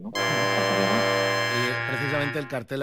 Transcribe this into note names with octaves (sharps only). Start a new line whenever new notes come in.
G2 A#2 D5 E5 C6 G#6